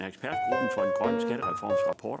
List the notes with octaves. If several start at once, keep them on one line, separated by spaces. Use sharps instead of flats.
F#5
C5
C#5
A#3
D#6
C#5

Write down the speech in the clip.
af ekspertgruppen for en grøn skattereforms rapport